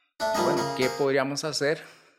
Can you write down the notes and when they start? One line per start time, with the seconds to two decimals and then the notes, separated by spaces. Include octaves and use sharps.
0.20 A3 D4
0.35 F3 G3 A3 A#3 G#4 D#5
0.57 C#3 A#3 G#4
0.82 A#3 G#4 C5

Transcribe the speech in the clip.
y bueno, qué podríamos hacer